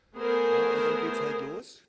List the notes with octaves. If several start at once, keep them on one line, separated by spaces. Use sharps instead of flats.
A3 B3 G#4 A#4 C5